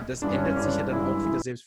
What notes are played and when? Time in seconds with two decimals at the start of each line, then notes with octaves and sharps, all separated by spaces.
0.22 G2 E3 G#3 D4
0.33 C#4
0.45 C#4
0.56 G2 E3 G#3 D4
0.91 G2 E3 G#3 E4
1.25 E3 G#3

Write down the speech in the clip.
Und das ändert sich ja dann auch wieder, selbst